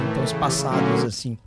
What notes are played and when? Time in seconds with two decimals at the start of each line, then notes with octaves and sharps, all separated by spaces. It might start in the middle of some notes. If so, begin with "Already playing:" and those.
Already playing: A2 D#3 E3 A3
0.30 C#3
0.43 C3
0.55 C#3
0.69 A2 D3 F#3 A#3 C#4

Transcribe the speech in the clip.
Então espaçados assim.